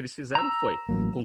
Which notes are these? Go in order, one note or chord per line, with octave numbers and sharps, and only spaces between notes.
A#5 E6
A1 F#3 A#3